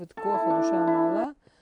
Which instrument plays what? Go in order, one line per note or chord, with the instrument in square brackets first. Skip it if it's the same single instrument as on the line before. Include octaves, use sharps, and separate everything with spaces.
[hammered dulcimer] A4
E4
D4
E4